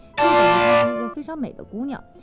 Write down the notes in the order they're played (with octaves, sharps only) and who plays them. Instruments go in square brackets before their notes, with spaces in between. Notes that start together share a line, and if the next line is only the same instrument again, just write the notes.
[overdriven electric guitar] A#2 A5 [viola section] F4 D5